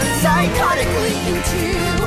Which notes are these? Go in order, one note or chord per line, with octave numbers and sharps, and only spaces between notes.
F3
B4
D#5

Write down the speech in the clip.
Psychotically into.